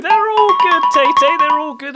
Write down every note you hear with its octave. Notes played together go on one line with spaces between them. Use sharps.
A5
B5
C#6
B5
C#6
B5
C#6
B5
C#6
B5
C#6
B5